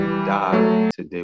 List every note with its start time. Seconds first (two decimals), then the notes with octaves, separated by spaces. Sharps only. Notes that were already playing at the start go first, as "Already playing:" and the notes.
Already playing: E3 G3
0.52 F#3 A3